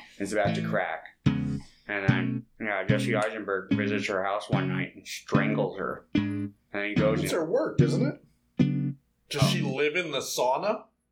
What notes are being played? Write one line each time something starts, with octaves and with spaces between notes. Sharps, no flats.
A2 E3 A3
E2 C#3 G#3 B3
B2 A3 C#4
B2 G#3 C#4
A2 G#3 C#4
C#3 F#3 C#4
D3 A3 C#4
G#2 G#3 D4
E2 D3 F#3 B3
C#3 E3 B3 D4
C#3 F#3 B3 D4
C#3 F#3 A3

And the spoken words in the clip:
is about to crack. And then yeah, Jesse Eisenberg visits her house one night and strangles her. And then he goes it's her work, isn't it? Does oh. she live in the sauna?